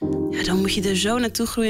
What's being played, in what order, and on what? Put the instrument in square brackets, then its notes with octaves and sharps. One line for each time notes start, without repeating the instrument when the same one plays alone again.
[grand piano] F2 D#3 G3 C4 F4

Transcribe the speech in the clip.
Ja, dan moet je er zo naartoe groeien.